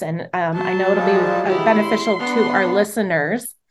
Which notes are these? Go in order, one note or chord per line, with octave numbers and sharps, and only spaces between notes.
F#3 A5
F3 G3 G#3
G2 D3 D#3 E4 G4 G#4
E2 C6
B3 D4